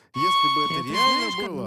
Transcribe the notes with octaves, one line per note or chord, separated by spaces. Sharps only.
C#6
C6